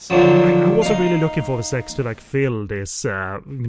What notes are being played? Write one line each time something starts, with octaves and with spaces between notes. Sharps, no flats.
D3 D#3 F3 F#3
D#4 F5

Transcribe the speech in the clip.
So I, I wasn't really looking for the sex to like fill this uh, you